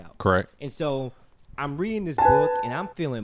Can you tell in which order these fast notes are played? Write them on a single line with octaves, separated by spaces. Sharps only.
A5 G#5 B4